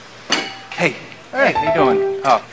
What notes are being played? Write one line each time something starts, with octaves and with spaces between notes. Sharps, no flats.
A5
E5
G4